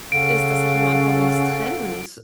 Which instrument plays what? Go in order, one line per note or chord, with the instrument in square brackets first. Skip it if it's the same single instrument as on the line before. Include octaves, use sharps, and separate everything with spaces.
[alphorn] C#3 [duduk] C#4 [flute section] A4 F5 F#5 [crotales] D7